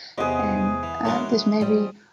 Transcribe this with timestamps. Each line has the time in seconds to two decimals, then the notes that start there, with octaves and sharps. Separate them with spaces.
0.18 E2 C3 B3 G#4 D#5
0.83 E3
1.05 E3 G#3 D4 F#4 A#4 C#5
1.61 A#1 G3 D#5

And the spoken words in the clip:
And uh, this maybe